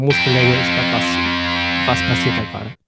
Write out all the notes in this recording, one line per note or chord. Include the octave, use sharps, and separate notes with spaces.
F2 G5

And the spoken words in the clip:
Muskellänge ist gerade was, was passiert da gerade.